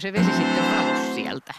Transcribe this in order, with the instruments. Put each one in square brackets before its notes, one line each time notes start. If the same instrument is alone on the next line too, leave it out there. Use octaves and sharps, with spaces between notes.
[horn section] D3 E3 C5 [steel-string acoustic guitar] F#3 A3 C4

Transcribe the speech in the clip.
se vesi sitten valu sieltä?